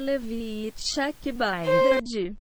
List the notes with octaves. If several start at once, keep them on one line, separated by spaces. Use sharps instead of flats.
C5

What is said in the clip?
Levi Yitzhak de